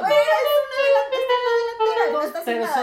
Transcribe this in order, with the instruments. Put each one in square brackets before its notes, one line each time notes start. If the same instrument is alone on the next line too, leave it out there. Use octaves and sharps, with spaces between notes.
[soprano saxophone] D5
D#5
D5
C#5
C5
B4
A#4
A4
A#4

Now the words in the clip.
Bueno, es una está en la delantera, no Dos, está haciendo pero nada.